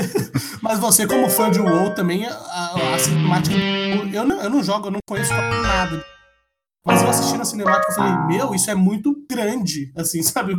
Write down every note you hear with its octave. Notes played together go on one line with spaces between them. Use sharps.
G4 C5 D5 D#5 G5
A4 A#4 A#5
D#5 C#6 G6
G3 C5
D#2
G3
C#3 A#4 F5 G#6
A#2 G#5 F6 C#7 D#7
G#2 D6 E6 A#6
A#1 C#5 F#5 G6 F7
A1 B2 A#3 C#4
C#5 D#5
C2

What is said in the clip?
Mas você, como fã de WoW, também, a, a cinemática do WoW, eu não, eu não jogo, eu não conheço quase nada. Mas eu assisti na cinemática, eu falei, meu, isso é muito grande, assim, sabe o